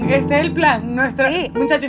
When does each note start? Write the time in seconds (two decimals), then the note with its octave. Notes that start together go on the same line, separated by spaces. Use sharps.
0.01 F2 D#3 A4
1.55 A#4